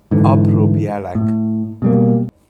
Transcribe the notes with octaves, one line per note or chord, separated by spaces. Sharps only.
G#2 D3 E3
A2
B2 G3 A#3